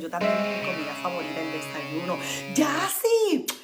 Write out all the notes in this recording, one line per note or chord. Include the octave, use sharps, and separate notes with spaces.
G#3 C4 C#4 E5
C#3